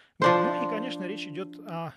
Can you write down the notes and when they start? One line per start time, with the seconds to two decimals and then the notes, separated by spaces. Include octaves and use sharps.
0.22 F3 D4 C5